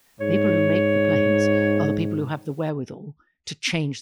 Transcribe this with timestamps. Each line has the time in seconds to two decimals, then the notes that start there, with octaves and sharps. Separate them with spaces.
0.20 G#2 C#5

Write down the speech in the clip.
The people who make the planes are the people who have the wherewithal to change